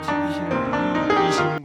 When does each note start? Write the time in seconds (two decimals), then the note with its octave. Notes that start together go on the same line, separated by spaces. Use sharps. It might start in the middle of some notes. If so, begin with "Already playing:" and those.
Already playing: F2 D#3 D#4
0.08 D4
0.51 C2 A#2 C4
0.73 D4
0.95 D#4
1.10 G#4
1.16 G4
1.38 D#3 F4